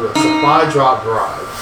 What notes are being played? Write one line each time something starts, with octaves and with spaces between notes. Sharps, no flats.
D#4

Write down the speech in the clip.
supply drop bribe.